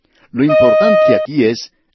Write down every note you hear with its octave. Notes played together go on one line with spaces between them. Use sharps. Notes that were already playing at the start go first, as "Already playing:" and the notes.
D#5